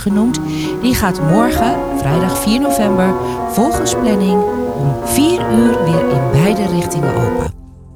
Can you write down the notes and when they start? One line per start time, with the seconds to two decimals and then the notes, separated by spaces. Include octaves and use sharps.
0.10 F#3
0.27 D#3
0.46 D#3
0.64 F#3
0.83 F#3
1.01 F#3
1.19 C#4
1.28 D#4
1.37 F#3
1.56 B2 F4
1.74 C#4
1.91 C#4
2.10 B2
2.28 C#4
2.47 C#4
2.65 C#4 F4
2.82 B2
3.01 B2
3.19 B2
3.38 A#3
3.56 A#3
3.74 A#2 F#4
3.92 B3
4.11 G#3
4.28 G#3 G#4
4.47 B3
4.66 A#2
4.83 A#2
5.02 A#2
5.20 A#2
5.38 A#2 A#4
5.56 B3
5.65 B4
5.74 A#2
5.93 B3 C#5
6.12 F3
6.29 G#3
6.48 F3
6.66 F3
6.85 F3
7.03 F3 A#4
7.21 B3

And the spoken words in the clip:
genoemd, die gaat morgen, vrijdag 4 november, volgens planning om 4 uur weer in beide richtingen open.